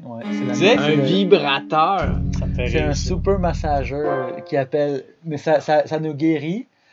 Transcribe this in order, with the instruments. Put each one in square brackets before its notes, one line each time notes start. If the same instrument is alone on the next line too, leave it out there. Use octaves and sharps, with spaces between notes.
[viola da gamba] G#3 D4
[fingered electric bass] D1 A#1 F#2 C#3
[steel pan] F4 C5 D5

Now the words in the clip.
Ouais, c'est la Dis- c'est Un le- vibrateur. Ça me fait C'est un super massageur qui appelle. Mais ça, ça, ça nous guérit.